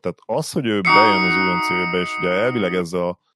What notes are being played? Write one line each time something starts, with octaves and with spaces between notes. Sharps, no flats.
D#4 F#4 E5 D#6 C7 C#7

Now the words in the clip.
Tehát az, hogy ő bejön az újoncőbe, és ugye elvileg ez a